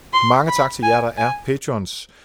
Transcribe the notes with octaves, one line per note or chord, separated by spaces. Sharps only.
C6
B5
G#5
G#5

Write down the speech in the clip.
Mange tak til jer, der er patrons.